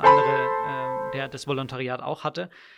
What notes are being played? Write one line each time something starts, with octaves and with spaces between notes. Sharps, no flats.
A4 C5 A5 B5